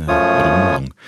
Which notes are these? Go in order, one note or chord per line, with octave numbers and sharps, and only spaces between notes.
F#2 F3 A3 F4 C#5 D#6